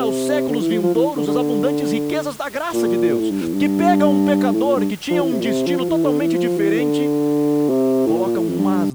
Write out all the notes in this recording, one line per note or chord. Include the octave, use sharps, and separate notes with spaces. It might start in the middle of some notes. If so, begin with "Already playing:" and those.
Already playing: C3
D3
E3
F3
F3
E3
D3
D3
A#2
A2
G2
E2
G2
A2
A#2
G2
F3
E3
C3
A#2
C3
F3
F3
E3
D3
E3
F3
E3
D3
C3
A2
A#2
A#2
A2
F2
G2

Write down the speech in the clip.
aos séculos vindouros as abundantes riquezas da graça de Deus, que pega um pecador que tinha um destino totalmente diferente, coloca um mas